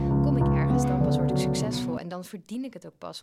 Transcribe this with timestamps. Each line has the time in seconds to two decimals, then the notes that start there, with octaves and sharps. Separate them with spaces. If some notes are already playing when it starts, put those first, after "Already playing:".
Already playing: C#2 F3
0.10 C#2
0.41 C#2
0.70 B3
1.01 D3
1.30 F#3
1.60 B2